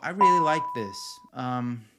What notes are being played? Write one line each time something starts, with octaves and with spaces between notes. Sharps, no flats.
B5